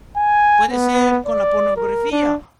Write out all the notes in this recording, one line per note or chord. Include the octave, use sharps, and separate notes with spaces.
G#5
B3
D5
A#4
D4